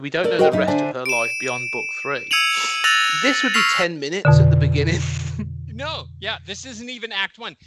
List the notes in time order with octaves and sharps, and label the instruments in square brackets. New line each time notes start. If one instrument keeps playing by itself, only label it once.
[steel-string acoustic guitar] A3 A4 A#4 D5
F#4 A#4 C5 D#5 F#5 G5
F#2 C#3 D#4 E5
D3 D4 C5 D5 E5 G#5
[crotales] D7 E7
E6 G#6 C#7 D#7 F7 F#7
E6 F#6 A6 A#6 F7 F#7
C#6 E6 F6 B6 C7 F7
[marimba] F2 B2 D3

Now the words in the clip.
we don't know the rest of her life beyond book three, this would be 10 minutes at the beginning. no, yeah, this isn't even act one.